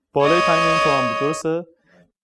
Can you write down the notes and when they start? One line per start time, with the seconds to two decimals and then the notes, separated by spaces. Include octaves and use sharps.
0.22 C#5 D#5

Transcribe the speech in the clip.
بالای 5 میلیون تومن بود. درسته؟